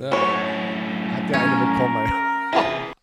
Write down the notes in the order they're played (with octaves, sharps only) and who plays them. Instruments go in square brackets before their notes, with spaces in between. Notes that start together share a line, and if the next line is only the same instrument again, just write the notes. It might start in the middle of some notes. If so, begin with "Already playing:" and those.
[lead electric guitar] F#2 A2 [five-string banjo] A4 C#5
[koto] C#4 [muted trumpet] A#4
[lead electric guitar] C3 B4 [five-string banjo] E3 G#4 A5